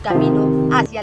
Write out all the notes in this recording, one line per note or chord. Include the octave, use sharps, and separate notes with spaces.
F3
C3 D#3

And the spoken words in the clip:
camino hacia